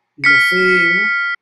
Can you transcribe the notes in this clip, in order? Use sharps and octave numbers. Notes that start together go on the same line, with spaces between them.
F6 B6 C#7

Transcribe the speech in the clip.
y lo feo